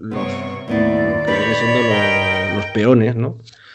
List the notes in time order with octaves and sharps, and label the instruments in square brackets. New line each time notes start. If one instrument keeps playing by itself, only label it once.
[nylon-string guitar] G2 B3 [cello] C3 C#5
[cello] D#2 [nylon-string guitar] A2 B3 E4 [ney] D5
[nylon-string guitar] D#4 G4 B4 [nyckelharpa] C#5 B5
[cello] A#4 G5 [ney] D#5